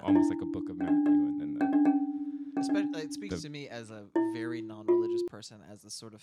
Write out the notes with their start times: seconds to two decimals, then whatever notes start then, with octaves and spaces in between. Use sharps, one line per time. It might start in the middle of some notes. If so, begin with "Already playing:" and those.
0.08 D4
0.15 E4
0.81 C#4
0.88 D4
1.06 D4
1.61 C#4
1.73 D4
1.85 C#4
2.57 C#4
2.69 D4
4.16 E4
4.88 F4